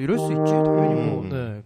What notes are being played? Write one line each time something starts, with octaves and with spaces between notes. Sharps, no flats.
D#3 G4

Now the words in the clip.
이럴 수 있지 당연히 음, 뭐 음. 네